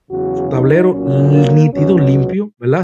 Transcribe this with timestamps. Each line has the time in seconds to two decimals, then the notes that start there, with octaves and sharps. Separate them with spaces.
0.10 E2 C#3 F#3 F#4
0.51 D#4
0.91 B1 A#2 F#3 C#4
1.32 A#3
1.72 C#2 B2 F#3 C#4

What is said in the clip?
su tablero nítido, limpio, ¿verdad?